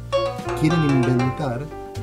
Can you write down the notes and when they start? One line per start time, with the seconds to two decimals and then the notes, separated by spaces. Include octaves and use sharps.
0.12 C#5
0.26 B3
0.49 B2
0.70 G4
0.89 E3
1.03 F3
1.19 C4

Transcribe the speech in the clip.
quieren inventar